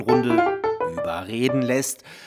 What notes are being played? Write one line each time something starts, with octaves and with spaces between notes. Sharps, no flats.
A4
G4
E4
F4
G4
A4
B4
D5
D5